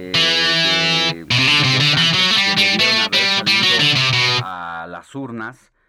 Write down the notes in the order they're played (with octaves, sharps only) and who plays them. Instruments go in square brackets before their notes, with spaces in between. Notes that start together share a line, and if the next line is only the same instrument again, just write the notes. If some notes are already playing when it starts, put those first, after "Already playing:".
[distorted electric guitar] E3
B2
C3
D3
C3
D3
E3
F#3
A3
G3
G3
A3
G3
G3
F#3
D3
C3
B2